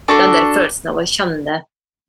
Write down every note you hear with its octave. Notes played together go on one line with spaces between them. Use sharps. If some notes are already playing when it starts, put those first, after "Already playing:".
D4 F#4 A4 D6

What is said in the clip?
den der følelsen av å kjenne